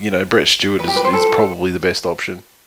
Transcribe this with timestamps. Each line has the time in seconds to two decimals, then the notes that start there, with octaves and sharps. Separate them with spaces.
0.79 B4
0.88 G4
0.96 B4
1.05 C5
1.13 A4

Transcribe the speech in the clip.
you know Brett Stewart is, is probably the best option